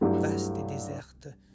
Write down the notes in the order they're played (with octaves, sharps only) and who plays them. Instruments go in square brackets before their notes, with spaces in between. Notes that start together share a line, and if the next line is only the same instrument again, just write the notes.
[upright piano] G2 F#3 A3 E4 G4